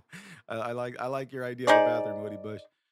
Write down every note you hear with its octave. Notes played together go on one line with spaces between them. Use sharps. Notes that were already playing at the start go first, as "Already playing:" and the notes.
D#4 G#4 C5 D5